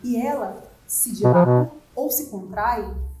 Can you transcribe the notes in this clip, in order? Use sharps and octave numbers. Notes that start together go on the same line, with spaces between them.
B2
F3
B2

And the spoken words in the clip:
E ela se dilata ou se contrai